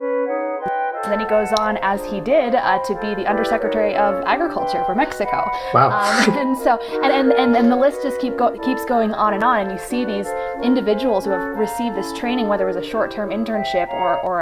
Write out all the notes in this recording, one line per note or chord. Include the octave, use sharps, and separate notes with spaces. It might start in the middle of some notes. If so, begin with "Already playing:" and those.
Already playing: C#4 B4
D#4 G#4 C#5 F#5
B4 D#5 G5 C6
F4 A4 C5 D#5
B4 D#5 F#5 A5
C5 F5 A#5
D4 F4 G#4 C5
G#4 C5 F5
C5 D#5 G5 B5
F4 A4 C5
E4 G4 B4 D5
D#4 F#4 A#4 C#5
C#4 F4 A4 C#5
D4 G4 C5
B4 E5 G5 C6
F#4 B4 D#5
B4 D#5 F#5 B5
C5 D#5 F#5
B4 D#5 G5 C6
C5 D#5 G#5 B5
F4 A#4 D#5
D#4 F#4 A#4
A#4 D5 F5 G#5
F4 G#4 C#5
F#4 B4 D#5
C#4 F4 A#4
E4 A4 D5
G#4 C5 D#5
E4 A4 D5
A4 C5 F5
D4 F#4 B4 D5
A4 C5 F5
C#4 F4 A#4
C5 E5 G#5
C#4 F#4 A4
C5 F5 A#5
C#4 E4 A4
D4 F4 A4
D4 G4 A#4 D#5
E4 G4 C5
E4 G#4 C#5
C5 E5 G5
G#4 C#5 F5 A#5